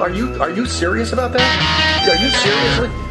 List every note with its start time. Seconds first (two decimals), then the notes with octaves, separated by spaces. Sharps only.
1.39 F#3 D#4
1.61 D#3 G#3
1.78 G2 D#4
1.99 G5
2.34 B3
2.46 D2 C#3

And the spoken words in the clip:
Are you are you serious about that? Yeah, Are you seriously?